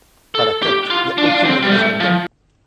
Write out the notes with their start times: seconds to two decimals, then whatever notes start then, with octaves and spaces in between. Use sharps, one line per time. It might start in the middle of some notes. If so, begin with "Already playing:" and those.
0.35 A4
0.63 G4
0.90 F4
1.18 D4
1.26 F4
1.34 D4
1.45 C4
1.62 G3
1.72 A3
2.00 F3